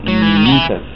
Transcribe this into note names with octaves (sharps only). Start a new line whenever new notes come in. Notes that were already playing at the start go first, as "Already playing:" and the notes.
F#3
E3
D#3
F#3
E3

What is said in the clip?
em muitas,